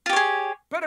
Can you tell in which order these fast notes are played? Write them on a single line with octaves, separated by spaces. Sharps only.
F4 G4 C#5 G#4